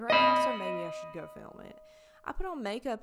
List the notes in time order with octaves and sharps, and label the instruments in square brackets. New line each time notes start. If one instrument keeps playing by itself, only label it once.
[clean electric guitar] D#5 B5